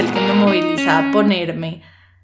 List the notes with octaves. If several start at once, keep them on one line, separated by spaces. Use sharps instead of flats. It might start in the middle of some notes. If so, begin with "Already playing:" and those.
Already playing: A#2 G#3 B3
A#4
D#4
C#4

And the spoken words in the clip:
el que me moviliza a ponerme